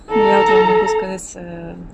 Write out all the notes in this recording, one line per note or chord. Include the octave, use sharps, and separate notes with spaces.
A4 A#5